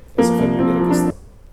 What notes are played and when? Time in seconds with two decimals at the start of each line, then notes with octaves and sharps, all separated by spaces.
0.18 F3 A#3
0.39 C2
0.59 F3 C4
0.80 F3
0.90 D4